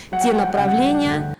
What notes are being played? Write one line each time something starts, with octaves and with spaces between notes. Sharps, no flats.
F#3 F#5
G5
F#5
G5
F#5
C#3 G5
F#5
D2